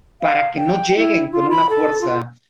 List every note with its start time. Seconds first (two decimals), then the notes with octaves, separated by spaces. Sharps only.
0.21 F5
0.57 G5
0.96 E4
1.32 F4
1.51 B5
1.70 A4
2.01 F4